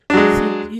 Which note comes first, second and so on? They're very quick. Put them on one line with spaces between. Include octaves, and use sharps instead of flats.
D4 F#3 G#3